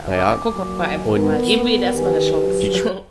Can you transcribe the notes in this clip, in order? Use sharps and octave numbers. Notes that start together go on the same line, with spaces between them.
G#5 D6
A#2 F#3
B3 A#4
D#3 G4 B4 G#5
D3 F3 F#3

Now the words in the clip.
Aber Naja, gucken wir mal einfach und mal. Geben wir ihnen erstmal eine Chance. Die